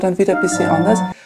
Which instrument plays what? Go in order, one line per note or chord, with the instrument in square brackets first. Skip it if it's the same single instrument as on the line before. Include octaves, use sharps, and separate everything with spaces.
[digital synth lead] D#4 [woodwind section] F5
[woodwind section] G#2 F3 G3 [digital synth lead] A6
[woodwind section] F#3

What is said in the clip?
dann wieder ein bisschen anders.